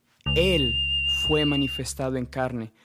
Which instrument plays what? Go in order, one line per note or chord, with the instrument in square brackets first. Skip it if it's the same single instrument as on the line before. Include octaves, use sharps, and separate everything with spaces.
[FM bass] C#2 [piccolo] F7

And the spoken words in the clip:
Él fue manifestado en carne.